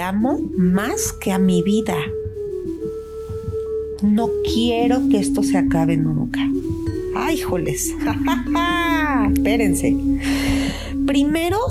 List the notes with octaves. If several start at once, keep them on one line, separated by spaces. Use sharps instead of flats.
E4
D4
E4
F#4
G#4
A4
G#4
F#4
E4
A4
G#4
E4
C#4
C#4
C#4
C#4
B3
C#4
F#4
E4
F#4
E4
D4
C#4
B3
D4
E4
E4
D4
C#4
C#4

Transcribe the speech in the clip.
amo más que a mi vida. No quiero que esto se acabe nunca. ¡Ay, joles! Espérense. Primero